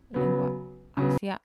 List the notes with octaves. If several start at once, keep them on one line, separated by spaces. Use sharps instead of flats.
C#3 F#3 B3
C#3 F#3 B3